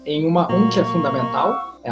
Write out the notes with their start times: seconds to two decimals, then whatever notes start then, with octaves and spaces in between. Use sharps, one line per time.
0.49 A#2 F#3 A#3 C#6
1.36 F5 F#5 E6